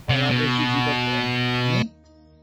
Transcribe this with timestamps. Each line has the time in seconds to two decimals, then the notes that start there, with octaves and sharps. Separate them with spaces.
0.09 C3
0.30 B2